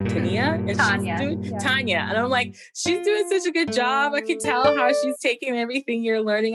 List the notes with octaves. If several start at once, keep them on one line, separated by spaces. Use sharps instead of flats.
G2 A#2
F4
A3
A4
D5